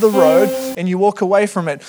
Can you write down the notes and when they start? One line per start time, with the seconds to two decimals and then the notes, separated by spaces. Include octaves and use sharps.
0.13 C4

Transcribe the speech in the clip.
the road and you walk away from it.